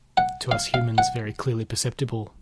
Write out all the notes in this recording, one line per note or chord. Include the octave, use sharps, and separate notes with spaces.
F#5
F5
F5
F#5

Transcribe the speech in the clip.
to us humans, very clearly perceptible